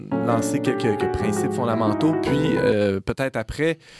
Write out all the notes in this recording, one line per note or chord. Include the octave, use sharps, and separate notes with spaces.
A#2 F#3 A3 C#4
D4
G4
G#4
F#4
G#2 F3 G#3 G4
F#4
E4
D#4
E4
F#4
C2 C3 E3 A3 B4
B4
B4